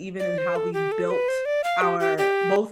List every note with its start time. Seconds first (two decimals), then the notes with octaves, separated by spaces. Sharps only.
0.19 D5
0.38 C5
0.56 A4
0.74 G4
0.92 A4
1.10 B4
1.28 C5
1.45 D5
1.64 F5
1.81 G4
2.00 G4
2.18 G4